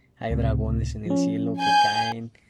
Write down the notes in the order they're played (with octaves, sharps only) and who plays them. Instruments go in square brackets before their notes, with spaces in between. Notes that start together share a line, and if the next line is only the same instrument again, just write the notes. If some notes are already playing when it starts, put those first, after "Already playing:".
[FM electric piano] C#2 A2 C3
F3 C#4
[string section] G#5 G6